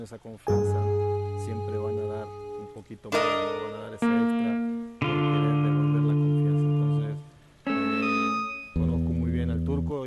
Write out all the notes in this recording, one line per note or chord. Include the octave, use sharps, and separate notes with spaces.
G2 G#4 G#5
D4 A4 A#4 D#5
A#3
D3 F4
A3 C#4 E6
D#6
E2